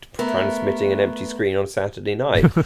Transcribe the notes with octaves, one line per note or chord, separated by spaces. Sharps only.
A3 B3 A#4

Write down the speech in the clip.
transmitting an empty screen on Saturday night.